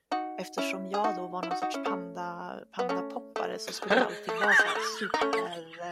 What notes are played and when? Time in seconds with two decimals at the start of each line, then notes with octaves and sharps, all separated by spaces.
0.11 D#4 F#4
0.58 C#4 E4
0.94 G#4
1.04 D#4 F#4
1.43 E4
1.51 D#4 F#4
1.62 D#4 F#4
1.74 C#4 E4
1.86 A3 C#4
2.79 B3
2.89 A3 C#4
3.36 A3
3.82 G#3
3.90 A3
3.99 G#3
4.29 A3
4.44 G#3
4.59 G#3
4.75 A3
5.14 D#4
5.21 A3 C#4
5.33 A3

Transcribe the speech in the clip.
eftersom jag då var någon sorts panda, pandapoppare så skulle allting vara så här super...